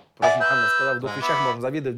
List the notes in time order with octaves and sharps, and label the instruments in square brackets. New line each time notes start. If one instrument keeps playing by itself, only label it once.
[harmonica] D5 [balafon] E5 F#5 G#5
[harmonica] B4 E6 [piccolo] G6
[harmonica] G#3
[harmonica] B3 E4 D6 [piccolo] B5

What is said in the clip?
Пророк Мухаммад сказал, в двух Так. вещах можно завидовать